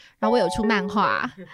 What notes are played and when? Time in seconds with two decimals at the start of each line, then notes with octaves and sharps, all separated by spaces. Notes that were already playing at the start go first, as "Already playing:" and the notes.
0.23 C#5 F#5 A5
0.63 G#4
1.04 C#5